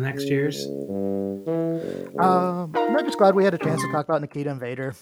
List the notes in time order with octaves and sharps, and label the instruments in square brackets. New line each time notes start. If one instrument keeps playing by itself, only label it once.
[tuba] C#3
C#2
G2
E3
F#1
C#2
[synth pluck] D#4 F4 A#4 F5 A#5
C3 G#3 C#4 G4
C6 A6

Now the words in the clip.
next year's? Um, I'm just glad we had a chance to talk about Nikita and Vader.